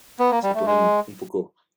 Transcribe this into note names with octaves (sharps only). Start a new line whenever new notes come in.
B3
A#3
G3
A3
G#3